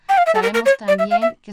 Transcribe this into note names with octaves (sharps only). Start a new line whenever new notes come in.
G5
F5
E5
A4
A#4
A#4
C#5
D5
E5
F5
E5